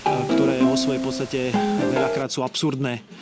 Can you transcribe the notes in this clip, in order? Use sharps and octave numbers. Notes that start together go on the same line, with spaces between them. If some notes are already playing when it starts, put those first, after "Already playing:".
D2 G4 G5 G#5
B1 F2 A#3 C4 E4
C4 E5
G#3 G5
E3 D4 D#4 G4 C5
A#4 C#5 E5 F5 G#5 A5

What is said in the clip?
ktoré vo svojej podstate veľakrát sú absurdné